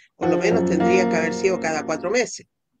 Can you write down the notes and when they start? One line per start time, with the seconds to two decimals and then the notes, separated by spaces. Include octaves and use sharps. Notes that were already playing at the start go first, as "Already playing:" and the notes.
0.22 F3 F#5
0.51 F#2
0.80 A#3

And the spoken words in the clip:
Por lo menos tendrían que haber sido cada cuatro meses.